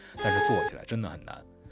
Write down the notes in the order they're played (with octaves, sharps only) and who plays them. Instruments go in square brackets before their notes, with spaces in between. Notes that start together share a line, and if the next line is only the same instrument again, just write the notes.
[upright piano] G#4 [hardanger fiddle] G#5
[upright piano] G#4
A4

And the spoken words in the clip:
但是做起来真的很难。